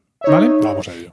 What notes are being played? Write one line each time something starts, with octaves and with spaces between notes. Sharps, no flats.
D#4 C#5 E5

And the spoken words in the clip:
¿vale? en ti. Vamos a ello.